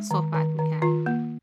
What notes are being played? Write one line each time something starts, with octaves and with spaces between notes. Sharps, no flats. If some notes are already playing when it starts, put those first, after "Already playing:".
Already playing: G#3
D#3
D#3
D#3
D#3 F4
A#3